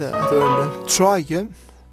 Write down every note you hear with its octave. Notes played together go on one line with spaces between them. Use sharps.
A3 D#5 D#6
C#5 C#6
C#4 A4 A5
B4 B5
D#6
F#3 C#5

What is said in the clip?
et ørende. Traje,